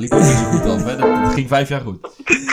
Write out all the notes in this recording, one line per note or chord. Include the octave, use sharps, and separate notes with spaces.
A3 A#3 E4 G4 D5
A3 D#4
B3 D#4 A4 A#4 C5 A5